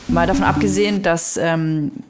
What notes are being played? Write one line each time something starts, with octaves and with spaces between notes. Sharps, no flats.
G1 B3
C#4
F2 D3
D4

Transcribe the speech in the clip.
Mal davon abgesehen, dass ähm,